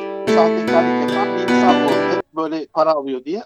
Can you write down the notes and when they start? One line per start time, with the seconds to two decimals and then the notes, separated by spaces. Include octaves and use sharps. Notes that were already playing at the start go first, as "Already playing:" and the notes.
Already playing: G3 E4 A4
0.27 A3 E4 A4
0.67 B2 B3
1.08 G3 E4
1.48 B2 B3
1.68 D4
1.88 G3 D4 E4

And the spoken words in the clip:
sahtekarlık yapan bir insan bu. Hep böyle para alıyor diye.